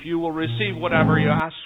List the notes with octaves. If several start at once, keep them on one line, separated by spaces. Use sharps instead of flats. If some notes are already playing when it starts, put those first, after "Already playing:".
A#2
A#1 D3 E3 G#3 A3 C4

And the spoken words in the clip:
you will receive whatever you ask